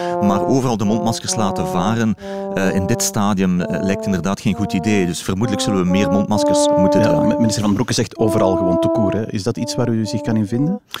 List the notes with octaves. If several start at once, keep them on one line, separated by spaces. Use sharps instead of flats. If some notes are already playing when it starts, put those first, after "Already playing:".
Already playing: F3
F3
F#3
G3
A3
A#3
C4
C#4
D4
E4
D4
D4
B3